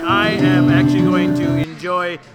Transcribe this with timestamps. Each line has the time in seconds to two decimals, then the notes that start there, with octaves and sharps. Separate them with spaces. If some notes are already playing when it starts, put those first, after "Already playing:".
Already playing: E4
0.09 B2
0.24 G3
0.38 C3 D4
0.54 B3
0.68 C3
0.83 C3
0.98 F#3
1.12 C3
1.28 C3
1.43 C3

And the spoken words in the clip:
I am actually going to enjoy